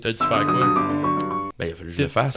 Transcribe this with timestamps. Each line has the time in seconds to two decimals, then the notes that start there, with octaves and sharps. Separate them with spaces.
0.20 G1 E6
0.33 D3 D#6
0.47 F#3 D#6
0.62 G2 D#6
0.76 G1 D6
0.89 D3
1.03 F#3 C#6
1.17 G2
1.31 C#6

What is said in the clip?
T'as dû faire quoi? Ben, il a fallu que je le fasse.